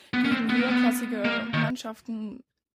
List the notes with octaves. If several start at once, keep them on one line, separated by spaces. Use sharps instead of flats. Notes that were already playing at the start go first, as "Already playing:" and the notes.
B3
C#4
C4
B3
A#3
B3
A#3
D#3